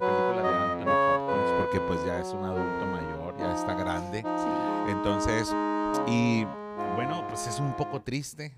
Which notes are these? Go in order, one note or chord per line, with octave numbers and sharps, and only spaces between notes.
F#3 B4
F2 D#5
C#3 C#5
F2 B4
F2
F#3
F2 A#4
C#3
F3 D#4
F3
F3 D#4
G#3
G#3
G#3
C#3
G#3
G#2 F4
G#3
G#2